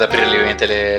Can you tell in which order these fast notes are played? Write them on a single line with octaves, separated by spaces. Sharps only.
A#3 F#3 G4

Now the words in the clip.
aprire le,